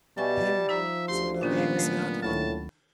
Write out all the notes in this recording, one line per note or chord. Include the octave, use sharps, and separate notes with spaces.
B2 G3 E5 G#5 A5 C#6
F3 D#4 E5 A#5
D2 G4 C6
A#2 D#3 B3 C#4 D4
A#2 F#3 A3
D2 A2 A5 B5 C#6